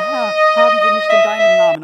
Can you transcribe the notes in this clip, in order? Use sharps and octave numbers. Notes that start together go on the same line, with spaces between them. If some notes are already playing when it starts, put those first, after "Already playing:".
Already playing: D#5
D#5
E5
E5